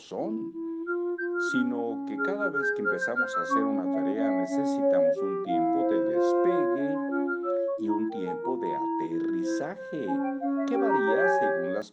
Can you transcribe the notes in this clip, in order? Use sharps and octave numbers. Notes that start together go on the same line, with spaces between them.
E4
E4
F4 F6
F4 G6
F6
C#4
C#4
G#4 F6
F6
G#4 F6
G6
C5 F6
G6
C5 F6
E6
C#4 C#6
C#4
E5
C#4 E5
C#4
C#5
G4
E4 F5
C5
F4
C#5
C#4 E5
C6
F4 F6
F6
C#5 E6
C#6
E4
A#5
A#4 G5
G#5
F4 A#5
A#5
E4
E4
C5
C5
C#4 G#5
G#5
G5
C#4 F5
E5
G4 G5
A#5
C#5 A#5
G#5
G4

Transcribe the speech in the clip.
son, sino que cada vez que empezamos a hacer una tarea necesitamos un tiempo de despegue y un tiempo de aterrizaje, que varía según las